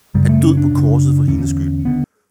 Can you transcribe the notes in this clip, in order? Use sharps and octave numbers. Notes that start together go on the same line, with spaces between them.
F#2 C#3 G3
A3
C#4
D4
F#2 C#3
E2 D3 C#4
D3 B3